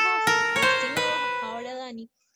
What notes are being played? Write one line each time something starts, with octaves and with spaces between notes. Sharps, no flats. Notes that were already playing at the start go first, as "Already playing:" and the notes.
Already playing: A4
A#4
C#5
C5
B4